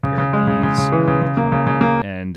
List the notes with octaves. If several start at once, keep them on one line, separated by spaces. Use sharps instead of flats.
C#3
C#3
G#3
C#3
C#3
C#3
E3
C#3
C#3
A#3
C#3
C#3
A#3